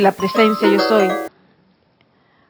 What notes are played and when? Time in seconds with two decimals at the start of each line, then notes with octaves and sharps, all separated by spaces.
0.20 C6
0.35 D5 D#6 E6
0.63 E4 F#4 B4 C5 A#5
0.78 G4 B4 C#5 D5 F#5 D#6
0.95 C#5 F#5
1.09 G#4 D5 F5